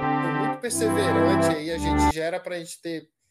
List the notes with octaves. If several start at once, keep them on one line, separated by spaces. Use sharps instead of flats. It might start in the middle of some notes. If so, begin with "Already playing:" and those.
Already playing: D3 C4 G4
G2 E3 C4 E4
D2 D3 G3 D4